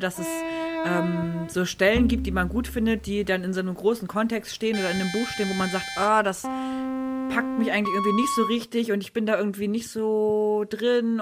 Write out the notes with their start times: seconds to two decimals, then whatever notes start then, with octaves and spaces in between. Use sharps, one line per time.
0.17 E4
1.95 C#2 F3 C4
4.73 G5 A6 C7
6.44 C4
7.85 C#6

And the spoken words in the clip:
dass es ähm, so Stellen gibt, die man gut findet, die dann in so einem großen Kontext stehen oder in einem Buch stehen, wo man sagt, ah, das packt mich eigentlich irgendwie nicht so richtig und ich bin da irgendwie nicht so drin